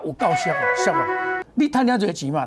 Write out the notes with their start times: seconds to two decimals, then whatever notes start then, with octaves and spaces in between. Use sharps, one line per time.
0.19 F#5
0.30 F#5
0.41 E5
0.51 C#5
0.62 B4
0.76 F#4
0.91 E4
1.05 F#4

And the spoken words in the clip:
我告笑啊，笑啊！你贪点嘴钱嘛？